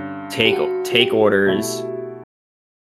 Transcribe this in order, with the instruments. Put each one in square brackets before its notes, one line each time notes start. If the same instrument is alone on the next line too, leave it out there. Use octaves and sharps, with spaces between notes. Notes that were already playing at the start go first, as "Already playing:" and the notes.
Already playing: [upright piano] G2 D3 C#4
[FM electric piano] G4
F#4
F#4
G4
[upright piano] B2 A3 E4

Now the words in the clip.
take take orders.